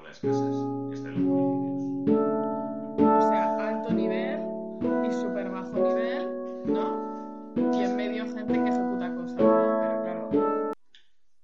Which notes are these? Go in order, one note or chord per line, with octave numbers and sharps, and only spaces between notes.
B2 G#3 C#4 G#4
C#3 F#3 C#4
A3 D4 A4
A3 D4 A4
F#3 A3 E4
B3 E4 B4
G#3 B3 F#4 C#5
A3 D4 A4
B3 E4 B4
B3 E4 B4
A3 E4 A4 C#5
G#3 D4 A4